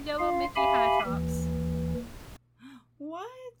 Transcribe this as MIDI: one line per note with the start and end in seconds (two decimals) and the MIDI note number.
0.19 0.45 65
0.19 0.45 77
0.56 0.99 67
0.56 0.99 76
0.56 0.99 77
0.56 0.99 80
0.56 0.99 83
1.07 1.94 39
1.07 1.94 52